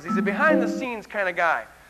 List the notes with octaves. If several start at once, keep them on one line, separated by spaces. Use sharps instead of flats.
F#3 G#3 A#3 E6
G3 D4 E4 C5 D#5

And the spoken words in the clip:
He's a behind the scenes kind of guy.